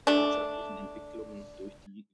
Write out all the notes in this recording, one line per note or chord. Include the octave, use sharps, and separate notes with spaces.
A3 D4